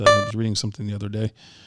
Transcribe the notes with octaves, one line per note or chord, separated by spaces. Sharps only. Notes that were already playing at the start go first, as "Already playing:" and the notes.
D5